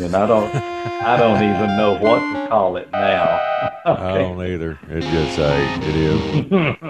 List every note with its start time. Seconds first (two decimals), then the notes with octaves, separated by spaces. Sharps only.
0.25 F4
1.00 G5
1.68 F5
2.04 D4 C6
2.34 C#4
2.93 D#5 E5 F#5 G5
5.01 C4 F4 G#4
5.51 A5 A#5 D#6
5.81 G2 D#3 A#4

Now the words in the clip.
and I don't I don't even know what to call it now. I don't either. It just say it is.